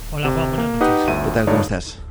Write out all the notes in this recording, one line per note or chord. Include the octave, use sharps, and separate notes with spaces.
C3
A#3
D#4 G4 B4 F#5 D#6
G1 D2 E5 D#7
G2 A#2 D3 D4 D#4 C#5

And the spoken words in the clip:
Hola, Juan, buenas noches. ¿Qué tal? ¿Cómo estás?